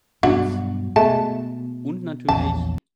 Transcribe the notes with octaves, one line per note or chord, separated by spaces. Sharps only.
G2 B2 F#3 D4 F#4
B2 G#3 A3 A5
A#1 E2 C#4 A5